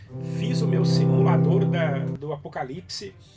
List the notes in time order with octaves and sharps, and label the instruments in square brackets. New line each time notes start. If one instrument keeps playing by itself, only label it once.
[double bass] C3 E3